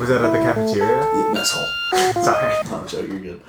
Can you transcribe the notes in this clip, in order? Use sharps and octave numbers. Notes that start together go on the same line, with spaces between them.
E4
A3
A4
F6
F#4
F4
D#5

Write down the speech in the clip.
Was that at the cafeteria? yeah, mess hall? Sorry. Tom Joe, you're good.